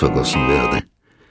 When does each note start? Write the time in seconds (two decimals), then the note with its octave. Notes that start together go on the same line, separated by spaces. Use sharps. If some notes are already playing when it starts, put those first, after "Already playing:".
Already playing: D#3 F#3 B3 D4 F4
0.33 B3 D#4 G#4 C5